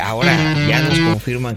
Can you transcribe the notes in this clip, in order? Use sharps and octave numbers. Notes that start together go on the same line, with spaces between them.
F3
E3
D#3
D3
D#3
E3